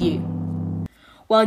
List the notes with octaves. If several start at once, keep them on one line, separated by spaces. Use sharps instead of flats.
G2 E3 B3 D4